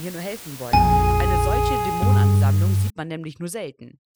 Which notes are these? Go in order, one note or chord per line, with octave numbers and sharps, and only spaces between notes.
A#1 F2 G#4 G#5
G2